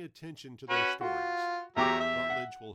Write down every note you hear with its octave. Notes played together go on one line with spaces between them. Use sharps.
C#4 F#4 B4
F4 F#4
E2 F#3 G4 E5 A#5 D6
E5
F#5